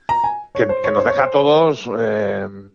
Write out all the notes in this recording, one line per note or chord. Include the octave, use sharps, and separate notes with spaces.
A#5
G#5
C#5
C5
C#5
C5
C#5
C5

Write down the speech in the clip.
que, que, nos deja a todos eh,